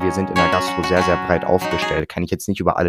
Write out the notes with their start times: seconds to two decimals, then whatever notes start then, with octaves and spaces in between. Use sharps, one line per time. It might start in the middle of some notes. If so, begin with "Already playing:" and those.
Already playing: F#3 C#4 D#5
0.36 F#3 C#4 C#5
0.52 F#4
0.68 F#4
0.83 F#4
0.97 F#3 C#4 F#4
1.61 F#3 D#4
1.71 F#4
1.82 G#4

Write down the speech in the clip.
wir sind in der Gastro sehr, sehr breit aufgestellt, kann ich jetzt nicht über alle